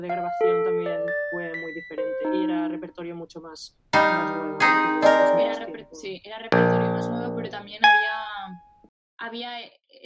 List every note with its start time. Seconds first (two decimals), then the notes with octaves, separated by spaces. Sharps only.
0.09 F5
0.41 A4
0.86 D5
1.08 A6
1.54 B6
1.98 C5
2.25 D#4
3.93 G3 D#4 D#5 F5
4.60 C4 D#4 G#4
5.02 C4 A#4 D5 D#5 G#5 A5
6.52 A#1
7.84 G#5